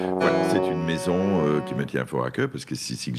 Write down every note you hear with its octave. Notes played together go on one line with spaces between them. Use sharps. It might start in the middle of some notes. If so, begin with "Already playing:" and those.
Already playing: F#2
E3
F#3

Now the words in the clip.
voilà, c'est une maison qui me tient fort à cœur parce que c'est ici que